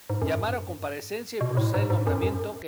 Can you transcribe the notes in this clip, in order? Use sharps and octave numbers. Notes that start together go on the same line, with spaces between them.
G#2
F#2
G#2
B2
A2
G#2
G#2
F#2
F#2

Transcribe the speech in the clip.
llamar a comparecencia y procesar el nombramiento que